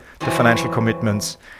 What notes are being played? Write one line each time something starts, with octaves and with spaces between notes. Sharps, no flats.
F2 E3 F#3 C4 E4 G#5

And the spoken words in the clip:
the financial commitments,